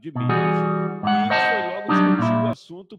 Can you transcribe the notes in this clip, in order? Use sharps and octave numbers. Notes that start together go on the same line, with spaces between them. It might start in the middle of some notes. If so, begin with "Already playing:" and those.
B2
E3 G3 F#4 G#4
G#2 F#5
C5 D#5 F#5 A5
F#3 G3 D4 D#4
A#2 E4